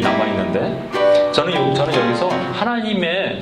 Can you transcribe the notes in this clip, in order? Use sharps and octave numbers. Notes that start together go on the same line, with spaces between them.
A#3 C4 D#4 E4 G4
D4 F#4 G4 B4 D5
E4 G5
G3 G#3 C#4 F4 G#4 A4
E3 F#3 C4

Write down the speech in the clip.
남아 있는데 저는 저는 여기서 하나님의